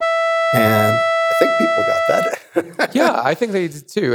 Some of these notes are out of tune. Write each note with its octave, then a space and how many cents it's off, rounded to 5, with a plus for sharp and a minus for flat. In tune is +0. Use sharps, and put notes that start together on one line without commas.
E5 +5